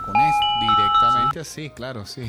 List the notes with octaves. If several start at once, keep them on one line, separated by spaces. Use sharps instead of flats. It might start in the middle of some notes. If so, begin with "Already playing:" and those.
Already playing: E6
G#5
F#7
E6
E6